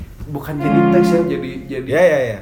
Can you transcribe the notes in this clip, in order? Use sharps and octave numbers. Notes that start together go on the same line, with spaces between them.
D3 F3 G#3 C#4 F4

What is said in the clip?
bukan jadi tes ya jadi jadi Ya, ya, ya.